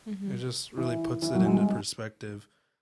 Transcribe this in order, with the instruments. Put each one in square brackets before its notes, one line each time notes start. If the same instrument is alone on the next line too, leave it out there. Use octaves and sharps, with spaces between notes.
[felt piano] E3
E3
F#3
G#3
G#3